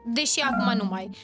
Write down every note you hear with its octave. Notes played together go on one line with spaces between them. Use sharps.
B3
A#3
G3
F#3
G3